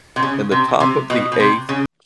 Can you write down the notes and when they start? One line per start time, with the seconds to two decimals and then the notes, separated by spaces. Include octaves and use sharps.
0.16 C3
0.23 C#3
0.51 C3
0.80 C3
1.10 B2
1.32 B2
1.40 C3
1.69 C#3